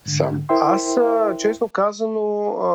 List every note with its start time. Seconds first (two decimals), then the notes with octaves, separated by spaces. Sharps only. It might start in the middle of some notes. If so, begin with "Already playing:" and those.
0.06 G#2 D3
0.49 E4 A#4 C5 E5 G5 C6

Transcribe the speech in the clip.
Само. Аз, честно казано,